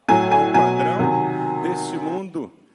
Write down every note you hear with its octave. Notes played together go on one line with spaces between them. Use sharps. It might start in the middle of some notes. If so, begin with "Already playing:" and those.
A2 F#3 G#5
G#5
B2 F#3 G#5
C3 D#3 F#3